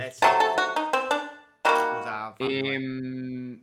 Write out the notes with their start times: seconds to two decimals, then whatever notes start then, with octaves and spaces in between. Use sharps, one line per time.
0.22 C3 F#3 A3 A4
0.40 A4
0.58 F#4
0.76 D#4
0.93 C4
1.11 D4
1.65 D#3 G3 A#3 F#4